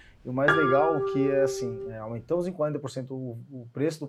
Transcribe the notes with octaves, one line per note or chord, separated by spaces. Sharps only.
G4 D6 F6 G#6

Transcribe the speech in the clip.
E o mais legal que é assim: é, aumentamos em 40% o, o preço do